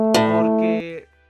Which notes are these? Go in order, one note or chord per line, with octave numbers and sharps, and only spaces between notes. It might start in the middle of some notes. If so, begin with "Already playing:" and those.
Already playing: A3
A2